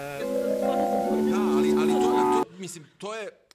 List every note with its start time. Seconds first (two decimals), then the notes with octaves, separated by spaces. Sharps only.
0.20 G#3 C4 F4 B4 C#5
0.34 C5 D5
0.48 C#5 D#5
0.62 G#3 C4 F4 F5 G5
1.04 A3 D4 F#4
1.46 A3 D4 F#4
1.88 B3 D4 F#4 F#5 G#5
2.09 A5 B5
2.20 C#6 D#6